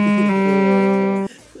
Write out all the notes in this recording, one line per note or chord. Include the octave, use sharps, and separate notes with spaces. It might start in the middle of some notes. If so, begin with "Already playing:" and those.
Already playing: G#3
G3